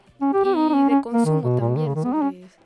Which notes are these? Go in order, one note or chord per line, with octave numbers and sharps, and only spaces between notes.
C#4
G4
G4
D#4
D#4
C#4
C#4
A#3
D#3
B2
A#2
B2
D#3
C#3
D#3
B3
D#4
C#4